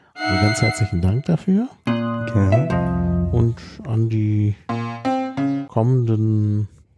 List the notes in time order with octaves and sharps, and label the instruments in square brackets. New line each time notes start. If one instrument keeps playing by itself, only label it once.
[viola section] D#4 E5 F#5 [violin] C7
[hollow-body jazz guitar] A#2 [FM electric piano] C6 D#6 F#6
[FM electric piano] B2 E3 [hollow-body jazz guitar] E5
[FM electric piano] C2 F2 D#5 [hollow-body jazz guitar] F3
[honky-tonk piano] A#2
C4
C#3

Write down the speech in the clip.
Also ganz herzlichen Dank dafür. Gerne. Und an die kommenden